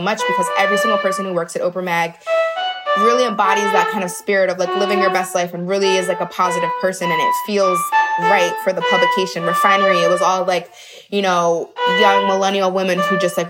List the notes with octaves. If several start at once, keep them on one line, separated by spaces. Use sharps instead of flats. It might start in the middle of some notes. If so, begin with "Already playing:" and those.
B4
D5
E5
F#5
D5
A4
F#4
A4
B4
B5
D6
A5
A4
B4
D5
B4
D5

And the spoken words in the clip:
much because every single person who works at Oprah Mag really embodies that kind of spirit of like living your best life and really is like a positive person and it feels right for the publication refinery it was all like you know young millennial women who just like